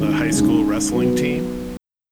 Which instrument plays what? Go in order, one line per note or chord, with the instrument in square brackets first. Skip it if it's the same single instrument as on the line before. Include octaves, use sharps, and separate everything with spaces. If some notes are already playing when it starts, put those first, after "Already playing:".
Already playing: [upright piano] D#2 D#3 G#3 C#4 E4
D#2 C#3 G#3
F#3 B3